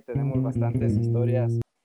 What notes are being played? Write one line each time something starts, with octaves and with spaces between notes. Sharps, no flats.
C#3
C3
A#2
C3
A#2
G#2
A#2